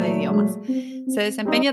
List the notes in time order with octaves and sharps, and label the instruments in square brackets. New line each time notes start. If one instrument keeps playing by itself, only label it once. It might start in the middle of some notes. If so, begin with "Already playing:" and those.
Already playing: [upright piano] A#2 F#3 A3
[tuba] G#3
C4
C4
[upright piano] G3 C4 D#4